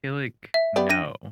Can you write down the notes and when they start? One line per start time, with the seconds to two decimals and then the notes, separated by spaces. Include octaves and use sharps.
0.54 E5
0.76 B3 G4 D5
0.89 D4 G5 A#6 D#7